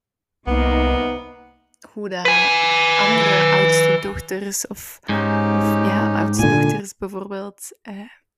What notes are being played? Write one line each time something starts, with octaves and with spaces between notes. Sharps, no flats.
C2 C3 A#3 B3 D#4
B4 G#5
G#2 C#4 D#4 G4
A#2 D3 G#5